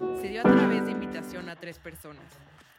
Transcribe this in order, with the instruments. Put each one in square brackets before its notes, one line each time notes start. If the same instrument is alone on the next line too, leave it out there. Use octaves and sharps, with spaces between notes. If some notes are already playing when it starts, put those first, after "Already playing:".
Already playing: [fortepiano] F#4
D3 G3 B3 D4